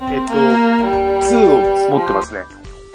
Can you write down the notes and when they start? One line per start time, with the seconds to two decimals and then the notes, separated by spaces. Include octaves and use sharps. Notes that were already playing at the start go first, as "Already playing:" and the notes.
Already playing: C4
0.29 A#3
0.84 G3
1.94 F3